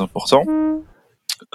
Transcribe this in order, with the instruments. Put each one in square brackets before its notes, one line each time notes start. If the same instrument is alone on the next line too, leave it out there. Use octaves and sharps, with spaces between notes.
[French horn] D#4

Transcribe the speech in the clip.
important